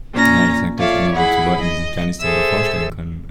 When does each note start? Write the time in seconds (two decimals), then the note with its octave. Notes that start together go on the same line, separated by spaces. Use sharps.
0.13 A#2 C#4 A#5 A#6
0.78 F4 A4 C#5 D5 E5 F5
1.13 E4 G#4 F#5 B5
1.61 D#5
2.20 G#4 A4 C5 E5 E6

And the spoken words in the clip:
ja, ich sage das immer so zu Leuten, die sich gar nichts darunter vorstellen können.